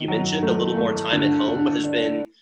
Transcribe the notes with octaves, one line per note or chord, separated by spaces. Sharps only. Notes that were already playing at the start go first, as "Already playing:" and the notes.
Already playing: D#3
F#3
A3
A3
D3
D3
D4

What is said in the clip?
you mentioned, a little more time at home has been